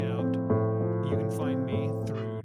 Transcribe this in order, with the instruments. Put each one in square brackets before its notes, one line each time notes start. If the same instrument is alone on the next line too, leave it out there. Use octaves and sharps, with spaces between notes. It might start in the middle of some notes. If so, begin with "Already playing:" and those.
Already playing: [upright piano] A2 F3
C4
A2
F3
A2
C4
A2
A3